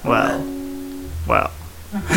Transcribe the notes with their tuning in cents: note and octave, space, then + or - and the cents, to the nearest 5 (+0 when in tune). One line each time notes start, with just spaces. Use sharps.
C#4 +0 F#4 +0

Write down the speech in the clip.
Well, well,